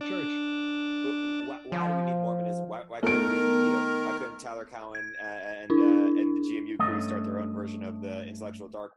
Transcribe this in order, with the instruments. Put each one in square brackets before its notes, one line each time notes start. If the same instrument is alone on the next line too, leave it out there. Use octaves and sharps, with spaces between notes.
[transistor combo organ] D4
[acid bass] F3
[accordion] D#3 A#4 [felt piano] A3 D7 [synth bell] B3
[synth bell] G#6
D4 E4
[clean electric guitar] G2 A3 C#4 D#5